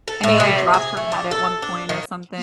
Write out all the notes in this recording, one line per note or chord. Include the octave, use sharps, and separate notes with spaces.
A4
A2
C3
G#4
A3
D4
A4
D4
D#3